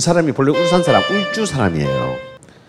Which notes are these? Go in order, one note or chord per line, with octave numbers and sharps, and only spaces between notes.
C5
D5
C5